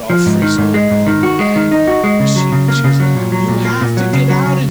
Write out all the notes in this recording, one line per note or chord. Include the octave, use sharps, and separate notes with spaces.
F3
G#2
D#3
G#2
G#3
G#2
D#3
F#4
G#3
D#3
D#4
F#4
G#3
C#3
F#3
C#3
A#3
C#3
F#3
A#2
F#3
A#2
A#3
A#2
F#3
C#3
F#3
C#3